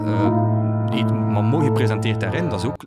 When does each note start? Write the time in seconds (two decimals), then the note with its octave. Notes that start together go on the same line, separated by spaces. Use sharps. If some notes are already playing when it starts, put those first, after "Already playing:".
Already playing: A2 D#4
0.13 D#4
0.24 A2 F4
0.92 A2
1.60 A2 A4
2.27 F2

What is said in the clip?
uh, maar mooi gepresenteerd daarin. Dat is ook,